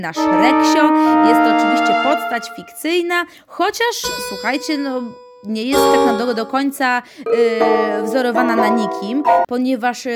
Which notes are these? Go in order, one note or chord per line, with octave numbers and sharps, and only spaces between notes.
D#4 A4 D5
A#3 A4 F5
B4
C#4 G4 A#4 C#5
A4 A#4
D#4 A4 E5 F#5 A5 D6
E4 E5 G#5 C#6 D6
G4 B4 E5 F#5 B5
C5 E5 F5 G5 A#5 B5